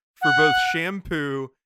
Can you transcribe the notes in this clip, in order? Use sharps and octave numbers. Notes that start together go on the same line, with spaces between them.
F#5